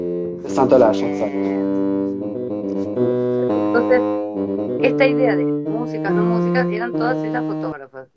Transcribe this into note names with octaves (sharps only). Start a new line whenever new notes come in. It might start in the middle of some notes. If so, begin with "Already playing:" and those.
Already playing: F2
G2
G2
G#2
B2
G#2
G2
G2
G#2
B2
G#2
G2
G2
G#2
B2
D3
D#3
F3
D#3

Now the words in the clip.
De Santo Laya, exacto. Eh, entonces, esta idea de músicas, no músicas, eran todas ellas fotógrafas.